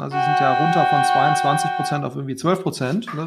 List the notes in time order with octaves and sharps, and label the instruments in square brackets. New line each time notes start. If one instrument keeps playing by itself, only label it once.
[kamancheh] F#4 G5